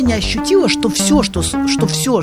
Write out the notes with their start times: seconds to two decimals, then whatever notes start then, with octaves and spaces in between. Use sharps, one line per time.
0.06 E2
0.23 G1
0.38 D4
0.99 G3
1.35 E2
1.53 C#4
1.79 D#3